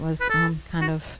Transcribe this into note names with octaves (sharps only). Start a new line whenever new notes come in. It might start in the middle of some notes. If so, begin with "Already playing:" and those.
B4
A4
F#4